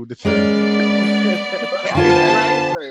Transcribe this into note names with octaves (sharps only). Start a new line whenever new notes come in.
G#3 B3 C#4 A#4 D5
D3 B3 F4 C5 G#5 A5